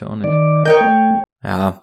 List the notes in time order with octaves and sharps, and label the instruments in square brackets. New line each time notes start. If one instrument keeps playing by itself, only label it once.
[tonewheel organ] D#3 D5
[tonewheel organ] A#4 D#5 [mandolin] C#5 G5 G6
[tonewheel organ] A3